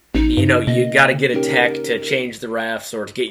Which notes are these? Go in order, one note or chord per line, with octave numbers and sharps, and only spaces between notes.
A1 D#4
G2 C#3 E4
B2 A#3 D#5
C#4 D#4 G4 A#4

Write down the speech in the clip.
You know, you got to get a tech to change the refs or to get